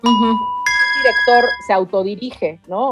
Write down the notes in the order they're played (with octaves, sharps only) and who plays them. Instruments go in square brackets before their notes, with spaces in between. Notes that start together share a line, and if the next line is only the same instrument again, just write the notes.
[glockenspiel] B5
[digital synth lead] G#6 [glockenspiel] C7